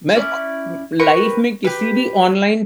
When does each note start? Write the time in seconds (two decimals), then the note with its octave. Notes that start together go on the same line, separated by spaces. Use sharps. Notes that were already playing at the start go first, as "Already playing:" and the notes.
0.15 C#4 E4 D5
0.99 G4 A#4 B4 C#6
1.64 G4 B4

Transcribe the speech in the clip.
मैं लाइफ में किसी भी ऑनलाइन